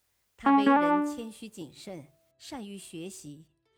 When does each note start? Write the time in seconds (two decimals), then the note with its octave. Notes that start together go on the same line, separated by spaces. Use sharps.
0.46 C#4
0.66 C#4
0.76 D4